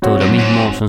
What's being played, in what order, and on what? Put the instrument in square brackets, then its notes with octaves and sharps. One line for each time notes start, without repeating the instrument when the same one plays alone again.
[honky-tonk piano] F#3 C4 F#4 C#5
[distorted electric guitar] F#2
G#2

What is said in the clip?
todo lo mismo, son